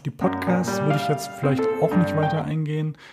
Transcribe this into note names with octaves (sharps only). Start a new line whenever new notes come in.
F#2
A#2
G3
F5
C4
A4
G2
G5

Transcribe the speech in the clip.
die Podcasts würde ich jetzt vielleicht auch nicht weiter eingehen.